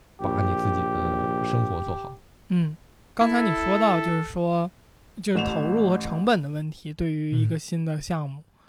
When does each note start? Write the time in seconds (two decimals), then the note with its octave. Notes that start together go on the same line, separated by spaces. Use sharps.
0.22 A#1 G4
3.21 E4 A4
5.35 A1 E7 F7